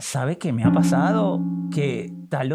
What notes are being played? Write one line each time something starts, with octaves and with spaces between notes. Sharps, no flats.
F3 C#4 D4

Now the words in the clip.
¿sabes qué me ha pasado? Que tarde